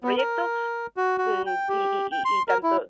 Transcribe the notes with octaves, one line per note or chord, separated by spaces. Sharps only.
B3
A#4
F#4
F#4
G5
G4
G5
C6
A#4
E4